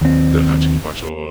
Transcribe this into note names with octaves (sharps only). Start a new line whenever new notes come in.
D#2 C4